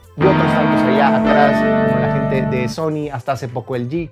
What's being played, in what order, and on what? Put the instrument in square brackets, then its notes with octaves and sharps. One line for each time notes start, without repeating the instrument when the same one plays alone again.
[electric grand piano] F2 D#3 B3 [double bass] A3 [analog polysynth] D#4
[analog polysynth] G1 [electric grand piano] D4 A4 D#5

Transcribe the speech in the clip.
y otros tantos allá atrás, como la gente de Sony, hasta hace poco el G,